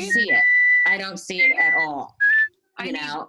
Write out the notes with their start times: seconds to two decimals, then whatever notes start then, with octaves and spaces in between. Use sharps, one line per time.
0.10 A#6
0.29 B6
1.39 C7
1.58 B6
2.21 G#6
2.30 A6